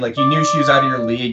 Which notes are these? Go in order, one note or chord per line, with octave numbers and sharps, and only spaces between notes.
D5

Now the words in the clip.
Like you knew she was out of your league.